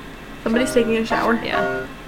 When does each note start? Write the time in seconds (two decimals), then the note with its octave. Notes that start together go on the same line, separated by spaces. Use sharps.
0.54 C3 D#4 G4
1.10 E2 F5 A5 C#6
1.52 C3 D#5 F5 C#6